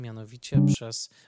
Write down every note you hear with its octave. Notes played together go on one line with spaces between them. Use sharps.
C#3 G3 D4